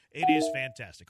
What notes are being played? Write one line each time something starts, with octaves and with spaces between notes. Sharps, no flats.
F#5
D#4
A#4
E5